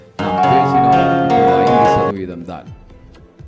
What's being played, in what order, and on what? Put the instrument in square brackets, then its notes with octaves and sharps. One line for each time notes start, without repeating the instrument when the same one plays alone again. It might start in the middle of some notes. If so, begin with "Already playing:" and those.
[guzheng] F#2 [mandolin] D#5
[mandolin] F#4
[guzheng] C#3
[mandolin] F#4
F#4
[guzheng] F3 [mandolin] D#5
[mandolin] D#5
[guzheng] A#3 [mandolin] F#4
[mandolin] B4
[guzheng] G#3 [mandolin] C#5
[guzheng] F#3 [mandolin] C#5